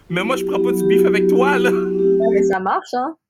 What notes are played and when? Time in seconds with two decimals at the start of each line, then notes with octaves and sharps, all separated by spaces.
0.09 F#3 B3 E4 F#4
0.33 G4
0.57 F#3 B3 E4 G4
0.68 G4
0.80 G4
0.92 F#4
1.04 F#3 B3 E4
1.51 F#3 B3 E4
1.99 F#3 A3 C4 D#4 F#4 G4
2.22 G4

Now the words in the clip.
Mais moi, je prends pas du beef avec toi, là. Ouais, mais ça marche, hein.